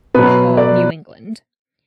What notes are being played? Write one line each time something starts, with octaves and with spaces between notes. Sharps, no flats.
B2 F#3 B4
D5